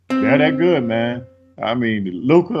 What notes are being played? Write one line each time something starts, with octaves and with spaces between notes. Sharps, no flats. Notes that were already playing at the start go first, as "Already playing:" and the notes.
C4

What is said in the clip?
They're that good, man. I mean, Luka.